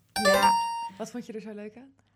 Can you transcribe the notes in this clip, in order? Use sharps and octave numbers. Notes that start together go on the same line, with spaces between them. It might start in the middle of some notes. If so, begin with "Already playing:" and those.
G5
D5
C5
A#5